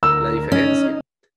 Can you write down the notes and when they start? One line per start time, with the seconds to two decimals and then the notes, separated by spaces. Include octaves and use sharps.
0.03 D2 A#4 E6
0.52 C#4 D#4